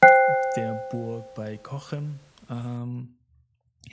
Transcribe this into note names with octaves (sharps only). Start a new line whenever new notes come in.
C5 G5 F#6 C7